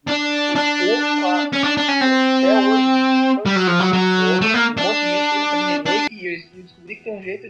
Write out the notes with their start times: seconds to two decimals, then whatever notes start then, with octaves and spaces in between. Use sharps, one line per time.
0.08 D4
0.56 D4
1.53 C#4
1.64 D4
1.77 D4
1.89 C#4
2.01 C4
3.46 G3
3.56 F#3
3.67 F3
3.80 F#3
3.93 F#3
4.41 A3
4.54 A#3
4.78 D4
5.86 D4